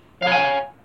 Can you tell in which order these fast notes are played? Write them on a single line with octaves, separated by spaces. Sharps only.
F5 C#5 G#5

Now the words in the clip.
that,